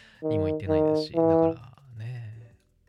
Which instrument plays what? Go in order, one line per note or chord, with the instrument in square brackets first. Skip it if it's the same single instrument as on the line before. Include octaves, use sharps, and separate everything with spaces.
[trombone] D#3
D#3
E3